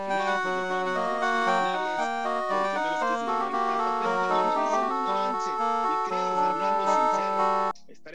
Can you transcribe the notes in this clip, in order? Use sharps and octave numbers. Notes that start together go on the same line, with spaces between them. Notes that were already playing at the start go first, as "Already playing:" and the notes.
Already playing: G3
G5
F#4
F#5
F#3
F#4
F#5
A#3 D#5
F#4 F#5
F#3 G5
D#4 F#5
A#3 G5
F#4 D#5
G3 D5
G5
D#4 F#5
A#3 C5
F#4 A4
G4
A#3 G4
F#4 A4
F#3 A#4
D#4 A4
A3 G4
G4
F#4
A4
G3
F#4
A#3
F#4
F#3 A4
D4
G3
D#4
G3
F#4